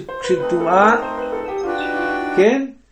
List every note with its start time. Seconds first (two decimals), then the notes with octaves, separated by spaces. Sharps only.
0.09 C5
0.24 B4
0.40 A3 C4 D#4 B4
0.60 A4
0.81 A#4
1.02 C5
1.18 B4
1.32 A4
1.48 G4
1.63 D4 F4 F#4 B4 D5 G5
1.79 D#4
1.95 F4
2.10 E4
2.25 D#4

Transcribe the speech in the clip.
של טומאה כן?